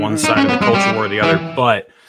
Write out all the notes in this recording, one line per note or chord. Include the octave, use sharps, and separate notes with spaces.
D#4
C#4
B3
G#3
G3
E3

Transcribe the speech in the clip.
one side of the culture war or the other, but